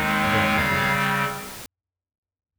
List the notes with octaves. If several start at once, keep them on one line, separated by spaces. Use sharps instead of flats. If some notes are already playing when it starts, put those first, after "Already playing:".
Already playing: D#2 D#3 G#3 C4 D#4
A#4 C#5
C#3 G3 C4 C#5 F5